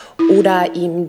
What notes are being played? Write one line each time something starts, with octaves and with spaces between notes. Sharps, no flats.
E4